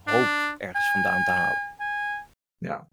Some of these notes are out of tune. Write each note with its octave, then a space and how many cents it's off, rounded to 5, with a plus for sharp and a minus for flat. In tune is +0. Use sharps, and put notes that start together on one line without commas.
D4 +5
G#5 -30
G#5 -15